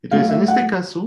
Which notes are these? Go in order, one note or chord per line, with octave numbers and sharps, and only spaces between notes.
A2 F#3 A3 F5
E5
F#5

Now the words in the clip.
Entonces, en este caso,